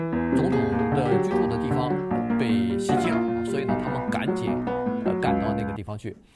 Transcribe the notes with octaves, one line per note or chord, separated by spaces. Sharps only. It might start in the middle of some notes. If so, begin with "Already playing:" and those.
Already playing: E3
E2
C3
D#2 G#4
D#2
G#4
D3
G4
F#3
D#2 G4
D#2
D3
F#3
A#1
A#3
A#2
G3
A#1 F#4
F4
E4
A#3 F4
A#2
G3
B1
B3
A2
F#3
B1
B3
A2
F#3
C#2
C#2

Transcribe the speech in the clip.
总统的居住的地方被袭击了啊，所以呢，他们赶紧呃赶到那个地方去。